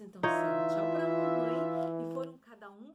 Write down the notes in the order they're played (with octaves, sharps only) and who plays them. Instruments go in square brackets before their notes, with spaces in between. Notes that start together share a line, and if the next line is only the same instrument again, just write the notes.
[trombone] E3 [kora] D#4 C#5 [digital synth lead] F4 [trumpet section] E5